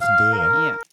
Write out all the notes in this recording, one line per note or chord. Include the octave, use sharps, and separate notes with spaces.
F5
A#4